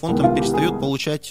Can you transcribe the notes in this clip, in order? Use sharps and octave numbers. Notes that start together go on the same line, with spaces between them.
C2 C3 D#3 G#3 B3
F4
G4
G#4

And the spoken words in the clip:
он там перестает получать